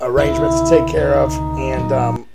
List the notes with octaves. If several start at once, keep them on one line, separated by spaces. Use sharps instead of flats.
D2 C3 D#3 E4
D2 C3 D#3 D#4
A#2 F#3 A#3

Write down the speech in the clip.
arrangements to take care of, and um,